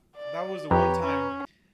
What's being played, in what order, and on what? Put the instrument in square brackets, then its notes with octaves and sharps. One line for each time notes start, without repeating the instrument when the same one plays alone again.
[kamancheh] D5
[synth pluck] F2 [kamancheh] G4 C#5 [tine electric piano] B4 A#5
[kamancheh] C#4